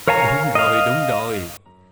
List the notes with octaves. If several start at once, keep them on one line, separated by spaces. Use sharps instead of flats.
A#4 C#5 F5 G#5 A#5
D#5 F5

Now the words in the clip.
Đúng rồi, đúng rồi.